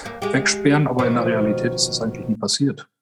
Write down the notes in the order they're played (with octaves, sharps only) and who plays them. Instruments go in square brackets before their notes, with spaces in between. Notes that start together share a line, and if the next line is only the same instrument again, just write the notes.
[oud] A#3
G#3 G4
B2 D#3 F3